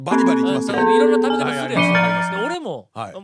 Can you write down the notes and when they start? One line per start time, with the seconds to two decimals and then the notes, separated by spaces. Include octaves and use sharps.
0.11 A#3 C4
0.74 B3 A4
1.30 G#5
1.76 F3 D5 D6 C#7 D#7 G7
1.95 A#5 F6 A6